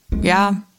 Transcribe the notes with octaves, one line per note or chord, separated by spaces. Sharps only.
G#3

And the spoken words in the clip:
ja,